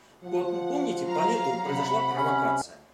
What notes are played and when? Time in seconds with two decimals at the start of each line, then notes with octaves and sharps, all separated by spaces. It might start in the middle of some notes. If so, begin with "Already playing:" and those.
0.24 F3 F#5
1.04 F#3 F5 A#5
1.64 C3 F#5 B5
2.15 C3 C#4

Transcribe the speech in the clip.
Помните, по лету произошла провокация.